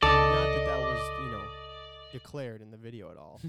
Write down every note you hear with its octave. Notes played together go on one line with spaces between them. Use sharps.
C#2 A4 D5 D#5